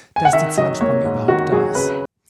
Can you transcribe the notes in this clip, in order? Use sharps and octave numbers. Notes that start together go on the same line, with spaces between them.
G#5
F#5
D#3 E5
F#3 D#5
A#3 C#5
G#2
D#3 F#4
F#3 G#4
C#3 B4